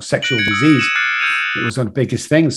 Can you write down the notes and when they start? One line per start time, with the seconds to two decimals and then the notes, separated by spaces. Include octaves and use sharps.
0.22 F#6 A#6 D7 F#7
0.38 G#6 C#7
0.51 D#6 E6
0.78 E6 F#6 C#7 D#7 E7 F#7
0.95 D6 F6 F#6 A6 C7 C#7
1.20 E6 G6 G#6 C#7 D#7 F7